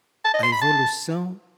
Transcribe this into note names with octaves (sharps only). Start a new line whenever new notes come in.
A5
D#5
C6
B5
A5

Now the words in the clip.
a evolução